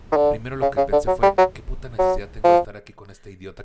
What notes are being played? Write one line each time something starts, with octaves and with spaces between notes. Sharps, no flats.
D#3
D3
C#3
C#3
D3
F#3
G3
F#3
F#3
F3